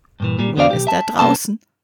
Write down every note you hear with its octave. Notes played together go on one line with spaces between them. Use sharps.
G2 A#2 E3
A#2 G3
E2 B3 F#4 C5 D5 F5
B1 G4
E5 A5
C2 F3 A#3 B3 A4 A5